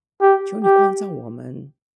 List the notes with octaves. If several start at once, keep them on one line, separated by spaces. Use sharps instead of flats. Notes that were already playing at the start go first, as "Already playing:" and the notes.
G4
G4